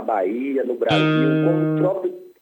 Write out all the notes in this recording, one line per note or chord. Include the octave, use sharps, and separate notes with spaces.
D#3